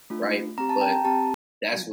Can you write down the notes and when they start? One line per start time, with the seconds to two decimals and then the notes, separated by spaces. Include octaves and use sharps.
0.10 A3 D4 F4
0.58 C4 G4 A#5
0.69 A5
0.81 G5
0.92 A#5
1.04 C4 G4 A5